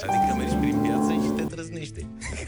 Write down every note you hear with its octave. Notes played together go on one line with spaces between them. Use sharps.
G3 G5
D2
D3
D2
D2
D2